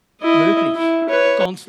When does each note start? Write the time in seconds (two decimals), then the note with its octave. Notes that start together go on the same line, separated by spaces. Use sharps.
0.22 E4 D#5
0.76 E4
1.09 B4 C#5